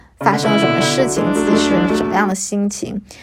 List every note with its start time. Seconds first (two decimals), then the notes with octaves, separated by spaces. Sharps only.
0.21 C#3
0.32 D3
0.43 C#3 E3 E4
0.62 B2 D3
0.80 B2 D3
0.98 D3 F#3
1.16 E3 G#3 D4
1.36 F#3 A3
1.47 G#3
1.52 F#3 A3
1.71 E3 G#3
1.89 F#3 A3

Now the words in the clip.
发生了什么事情，自己是什么样的心情，